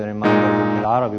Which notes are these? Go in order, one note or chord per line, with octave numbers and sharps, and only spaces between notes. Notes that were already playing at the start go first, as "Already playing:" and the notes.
A#2 G#3 D#4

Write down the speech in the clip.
a reminder of Ibn al-Arabi